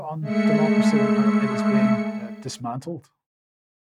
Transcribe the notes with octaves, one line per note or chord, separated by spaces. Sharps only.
G#3 A3 E5 C#7